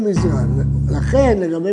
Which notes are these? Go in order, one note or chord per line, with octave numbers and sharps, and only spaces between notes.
C#2 A2 C#3 G#3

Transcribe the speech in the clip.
מזרן. לכן לגבי